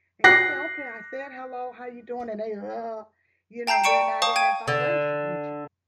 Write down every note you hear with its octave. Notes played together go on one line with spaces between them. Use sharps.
F#6 A#6 C7
G5 A5 A#5 G6 C7
D5 G5 C#6 C#7 D7 E7
C5 F5 A5 C#6 D#6
G5 G#6 D#7
D3